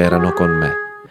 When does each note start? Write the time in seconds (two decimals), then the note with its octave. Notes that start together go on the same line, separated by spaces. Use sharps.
0.03 F4
0.11 F#4
0.19 G#4
0.27 G4
0.35 G#4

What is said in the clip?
erano con me.